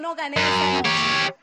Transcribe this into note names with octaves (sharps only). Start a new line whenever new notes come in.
F#2
G4 C#5